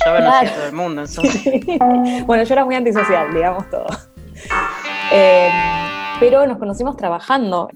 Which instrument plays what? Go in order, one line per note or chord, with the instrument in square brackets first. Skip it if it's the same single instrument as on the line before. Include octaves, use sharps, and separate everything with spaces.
[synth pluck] E5
E7
B3
[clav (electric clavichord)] G#3 A3 G4
C4
D#3 F#3 G3 A4
[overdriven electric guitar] D4 G4